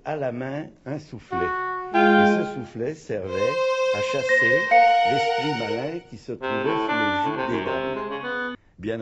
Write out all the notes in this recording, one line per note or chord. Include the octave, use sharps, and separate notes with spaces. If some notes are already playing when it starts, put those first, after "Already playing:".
F#4
G#3 F4 G5
C5
A#6
A#4 F5 F#5 C#7
C3
A2
D4
A2
C3
F#2
C3
G#3
C#3
B3